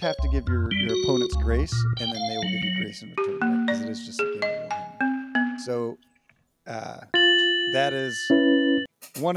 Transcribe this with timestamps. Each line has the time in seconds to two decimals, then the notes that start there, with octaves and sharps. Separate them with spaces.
0.02 C#5
0.19 C2
0.47 F2
0.71 G3
0.89 F#4
1.32 C#2
1.72 A#2
1.97 G5
2.15 F5
2.43 F#3
2.63 F#3
3.18 G4
3.42 A#3
3.68 D5
4.19 G#4
4.42 D#5
4.71 G#5
5.01 C4
5.35 B3
7.14 F4 A6 F#7
8.30 C#4 E4 B4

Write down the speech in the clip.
have to give your your opponents grace and then they will give you grace in return, right? Because it is just a game of Warhammer. So uh, that is one